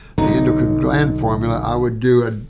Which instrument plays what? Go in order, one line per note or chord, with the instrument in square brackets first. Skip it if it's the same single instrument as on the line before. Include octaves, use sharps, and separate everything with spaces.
[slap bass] B1 D3 F#3 [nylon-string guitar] D#4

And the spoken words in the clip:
the endocrine gland formula. I would do a